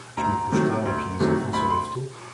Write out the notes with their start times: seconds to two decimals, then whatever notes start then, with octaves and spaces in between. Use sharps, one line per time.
0.17 D2 A#5
0.51 C3 D#3 F#3 A3
0.85 D2
1.19 C3 D#3 F#3 A3
1.53 D2 B5
1.70 C6